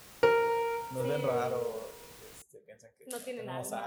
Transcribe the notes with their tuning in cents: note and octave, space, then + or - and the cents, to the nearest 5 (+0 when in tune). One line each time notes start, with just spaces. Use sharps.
A#4 -10
A#4 +40